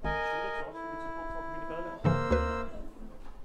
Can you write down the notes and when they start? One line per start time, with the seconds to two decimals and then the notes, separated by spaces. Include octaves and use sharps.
0.04 G#1 A#4 D#5 G#5
0.73 E4
2.04 G2 C#3 E3 A#3 C5 E6
2.31 D2 B4